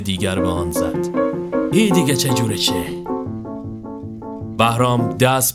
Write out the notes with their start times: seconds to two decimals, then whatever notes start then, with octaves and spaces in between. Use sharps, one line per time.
0.18 F3
0.37 C4 D#4 A#4 C#5
0.56 F3
0.75 C4 D#4 A#4 C#5
0.94 F3
1.14 C4 D#4 A#4 C#5
1.33 F3
1.52 C4 D#4 A#4 C#5
1.71 F3
1.91 C4 F#4 A4
2.09 F3
2.29 C4 F#4 A4
2.49 F3
2.67 C4 F#4 A4
2.87 F3
3.06 C4 F#4 A4
3.26 A2
3.45 A3 C#4 A4
3.64 A2
3.83 A3 C#4 A4
4.03 A2
4.22 A3 C#4 A4
4.41 A2
4.60 A3 C#4 A4
4.79 C3
4.98 D#3 F#3 C4 F4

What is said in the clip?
دیگر به آن زد. ای دیگه چه چه؟ بهرام دست